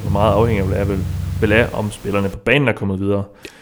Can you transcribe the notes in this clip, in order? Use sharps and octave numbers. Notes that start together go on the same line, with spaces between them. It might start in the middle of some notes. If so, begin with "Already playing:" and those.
C#2 F#2 B2 D#3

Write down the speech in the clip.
Hvor meget afhænger vel af, vel, vel af, om spillerne på banen er kommet videre?